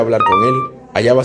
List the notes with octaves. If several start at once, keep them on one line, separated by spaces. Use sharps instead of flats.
D#6
A#5
D6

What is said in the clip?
hablar con él hallaba